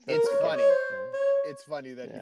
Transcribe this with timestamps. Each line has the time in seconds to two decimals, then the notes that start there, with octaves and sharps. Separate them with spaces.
0.12 A#4
0.27 C#5
0.41 D#5
0.56 C#5
0.70 C5
1.13 C#5